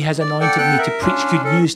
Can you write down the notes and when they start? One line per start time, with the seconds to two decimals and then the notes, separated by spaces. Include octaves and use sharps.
0.20 D5
0.40 A4 D5 F#5 G5
0.58 B3 A4 G5 F#6
0.78 A#4 E5
1.02 C#4 D4 F4
1.44 C#4 A4